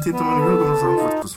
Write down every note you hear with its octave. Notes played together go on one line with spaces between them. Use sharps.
B3
A4
F4
D#4